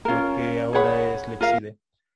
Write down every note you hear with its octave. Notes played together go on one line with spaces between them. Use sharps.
C#4 F4 A#4
G#4 C#5 F#5 B5
F4 A#4 F5